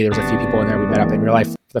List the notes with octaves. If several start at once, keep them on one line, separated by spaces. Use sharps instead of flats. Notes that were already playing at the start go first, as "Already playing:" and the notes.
F#1 C3 B3 D4 F#4
E3 G#3 A#3 C4